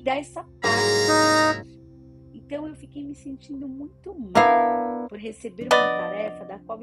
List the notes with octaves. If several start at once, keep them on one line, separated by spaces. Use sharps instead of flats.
G#2 F#3 A#3 E4 F5 A#5
D#4
B3 D4 E4 A#4 F5
B3 D5 D#5